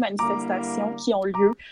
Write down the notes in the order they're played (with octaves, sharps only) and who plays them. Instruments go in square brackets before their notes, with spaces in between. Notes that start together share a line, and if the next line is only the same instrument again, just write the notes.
[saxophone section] D3 G3 A#3 E4 [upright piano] A#5 D6
[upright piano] A#5 D6